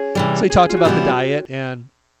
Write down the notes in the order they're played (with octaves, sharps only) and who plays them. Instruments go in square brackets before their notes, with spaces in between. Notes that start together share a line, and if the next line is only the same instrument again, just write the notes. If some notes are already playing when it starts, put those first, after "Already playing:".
Already playing: [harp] C#4 G#4
[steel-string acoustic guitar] C3 E3 G3
[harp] G#4
F4
F#4
[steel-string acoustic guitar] C3 E3 G3 B3 E4 [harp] G4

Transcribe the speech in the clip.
So he talked about the diet and